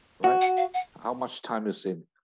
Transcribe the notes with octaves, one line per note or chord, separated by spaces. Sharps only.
F#4
F#5
F5
F#5